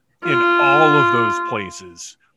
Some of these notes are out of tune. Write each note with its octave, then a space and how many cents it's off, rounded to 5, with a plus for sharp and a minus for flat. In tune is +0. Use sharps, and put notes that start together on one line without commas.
F4 -15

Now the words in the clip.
in all of those places